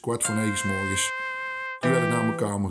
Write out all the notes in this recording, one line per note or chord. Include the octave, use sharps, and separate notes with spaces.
C5 F5
E3 G4